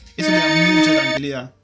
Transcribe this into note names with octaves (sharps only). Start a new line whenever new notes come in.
D#4 A6 C#7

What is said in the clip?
Eso te da mucha tranquilidad.